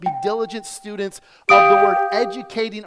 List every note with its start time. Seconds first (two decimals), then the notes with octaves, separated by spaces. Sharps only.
0.06 G5
1.49 G4 F5 D#6 D7